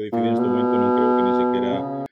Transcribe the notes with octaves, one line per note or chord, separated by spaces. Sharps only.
A#2
B2
C#3